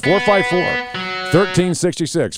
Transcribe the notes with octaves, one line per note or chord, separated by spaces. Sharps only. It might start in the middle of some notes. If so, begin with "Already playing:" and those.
B3
F#3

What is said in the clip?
454 1366.